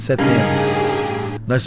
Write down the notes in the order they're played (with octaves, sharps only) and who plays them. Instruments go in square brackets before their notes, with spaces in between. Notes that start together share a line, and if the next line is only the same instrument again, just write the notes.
[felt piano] G2 C#3 [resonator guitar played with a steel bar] A#3 C#4 D#4 [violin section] G4 G#4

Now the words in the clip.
setembro, nós